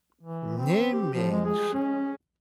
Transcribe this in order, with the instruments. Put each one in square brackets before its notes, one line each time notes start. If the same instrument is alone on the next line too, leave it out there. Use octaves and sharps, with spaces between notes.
[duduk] E3
C4
G4
F3
G#3
G#4
C#4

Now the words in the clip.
Не меньше.